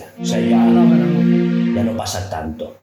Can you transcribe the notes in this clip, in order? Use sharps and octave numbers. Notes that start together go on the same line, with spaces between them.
F3 A#3